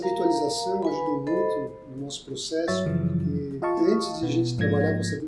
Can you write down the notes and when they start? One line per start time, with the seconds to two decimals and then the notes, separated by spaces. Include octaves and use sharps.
0.02 A#4 F5 A#5
0.82 B4 G#5 B5
1.27 A4 C5 D#5 B5
2.68 G2 F#3 C#5 E5 A6
2.86 F#2 C#3 E3 F3
3.62 F4 D#5 F5 A5 C#6
4.22 B2 B3
4.58 G#2 F3 A#3 G#6 A#6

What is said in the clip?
virtualização ajudou muito no nosso processo, porque antes de a gente trabalhar com essa,